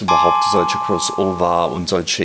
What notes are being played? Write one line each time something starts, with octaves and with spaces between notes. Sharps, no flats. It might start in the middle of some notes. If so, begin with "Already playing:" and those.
G#5 A5 C6 D6